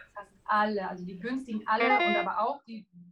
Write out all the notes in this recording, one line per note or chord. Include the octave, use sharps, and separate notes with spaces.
A#3
G#4
F4